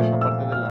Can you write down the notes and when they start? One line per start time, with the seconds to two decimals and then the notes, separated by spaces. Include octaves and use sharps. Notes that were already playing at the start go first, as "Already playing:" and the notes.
Already playing: A#2 F3 A3
0.21 E6
0.52 F6